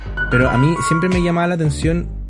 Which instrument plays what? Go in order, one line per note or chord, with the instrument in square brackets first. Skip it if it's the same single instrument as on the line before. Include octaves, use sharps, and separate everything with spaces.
[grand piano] F#6
F6
B5
C#6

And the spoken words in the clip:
Pero a mí siempre me llamaba la atención